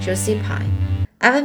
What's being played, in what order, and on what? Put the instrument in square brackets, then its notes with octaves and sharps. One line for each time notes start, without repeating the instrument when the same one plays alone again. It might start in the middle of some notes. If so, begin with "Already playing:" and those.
Already playing: [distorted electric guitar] G2
[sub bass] F2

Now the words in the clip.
Josie Pye. I've